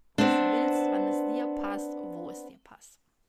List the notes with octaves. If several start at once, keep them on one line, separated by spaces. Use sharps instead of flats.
B3 C4 D4